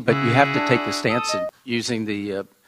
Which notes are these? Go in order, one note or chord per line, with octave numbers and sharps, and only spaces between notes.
C#3 E4 F#4 G#4
D4
A4 D#6
D#5